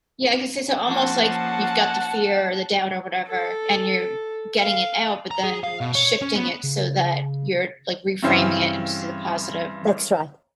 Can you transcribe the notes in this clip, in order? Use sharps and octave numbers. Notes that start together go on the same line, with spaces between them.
F3 A#3 C#4 F#5 A5
A4
F5
A#5
G#4
F5
B2
C#5
C#4
B3
C#3
G2 C#3 E3 C4 C#4